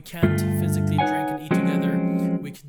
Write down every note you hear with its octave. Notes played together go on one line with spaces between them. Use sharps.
D2 G2 A3 F4
D#4 B4 C#5 F#5 G#5
F3 F#3 G#3 C4 C#4